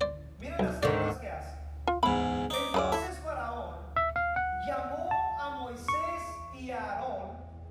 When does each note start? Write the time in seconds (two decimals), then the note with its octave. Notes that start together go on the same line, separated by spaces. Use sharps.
0.01 C5 D5
0.59 B1
0.83 G#2 D3 D#3 D5
1.87 F4
2.03 E2 G#2 B5
2.50 D#4 D6
2.74 F#2 G#3 B4 D5
2.92 E4 A4 E5
3.96 E5
4.16 F5
4.36 F#5
5.11 A5
5.88 C#6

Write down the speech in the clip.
Miren las tretas que hace. Entonces Faraón llamó a Moisés y a Aarón